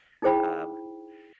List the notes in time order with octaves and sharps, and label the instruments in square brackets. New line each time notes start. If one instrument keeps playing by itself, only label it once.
[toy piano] D#4 E4 G#4 C5 G5 B5